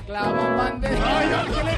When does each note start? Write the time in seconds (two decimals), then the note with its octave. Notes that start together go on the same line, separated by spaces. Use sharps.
0.20 B2 A#3 C#4 E4
0.86 C#3 G#3 D#4